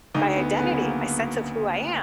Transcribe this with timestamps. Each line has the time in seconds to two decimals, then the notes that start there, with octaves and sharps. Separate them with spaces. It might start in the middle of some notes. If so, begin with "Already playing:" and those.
0.14 D2 D#4
0.37 B3
0.59 C#3 F#3 B3
0.74 B3
0.81 A#3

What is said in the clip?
my, my identity, my sense of who I am.